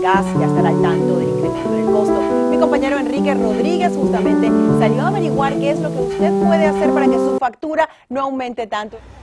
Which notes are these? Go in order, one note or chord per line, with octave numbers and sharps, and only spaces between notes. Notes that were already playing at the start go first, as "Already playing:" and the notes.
Already playing: F#4
F#3
D3
F#3
F#4
B3
B2
E4
A3
G4
E4
B3
B3
D4
D4
G3
B3
G3
G3
F#3
D4
A3
D3
A3
A3
E3
E3
E3
G4
G3
G3
G3
C4
C4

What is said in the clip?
gas, ya estará al tanto del incremento en el costo. Mi compañero Enrique Rodríguez justamente salió a averiguar qué es lo que usted puede hacer para que su factura no aumente tanto.